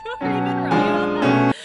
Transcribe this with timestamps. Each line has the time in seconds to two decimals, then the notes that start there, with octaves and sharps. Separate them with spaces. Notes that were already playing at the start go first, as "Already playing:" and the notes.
Already playing: A5
0.21 B2 F#3 C#4
0.71 F3 G#3 D4 G#5
1.22 B2 A3 C#4